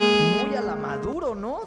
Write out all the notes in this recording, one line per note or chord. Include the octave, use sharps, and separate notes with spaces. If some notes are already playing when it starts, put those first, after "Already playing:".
Already playing: G#3 A#3 G#4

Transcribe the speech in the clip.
muy a la Maduro, ¿no?